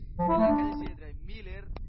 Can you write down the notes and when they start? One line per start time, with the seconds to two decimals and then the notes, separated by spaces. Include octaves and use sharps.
0.19 F3
0.28 E4
0.37 A3
0.47 D4